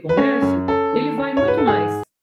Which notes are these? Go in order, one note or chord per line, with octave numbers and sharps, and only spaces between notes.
B4
A3 C#4 C#5
F#2
C#4 A4
D#3
C#4
C#5
G#2
B4
A4
G#2 G#4